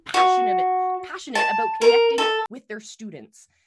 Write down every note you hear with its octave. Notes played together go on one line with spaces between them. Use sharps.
F#4
A5
A#4
A4